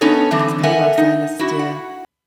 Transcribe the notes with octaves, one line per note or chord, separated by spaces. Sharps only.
B3 C#4 D#4 A4 C#5
D3 E3 G3 C4
A4 A#4 E5 F#5 G#5
D#4
E4 F#4
F#5